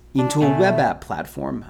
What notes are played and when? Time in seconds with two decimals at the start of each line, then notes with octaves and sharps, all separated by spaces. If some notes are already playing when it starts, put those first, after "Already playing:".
0.18 D4
0.42 B2 A3 G#5
0.66 E5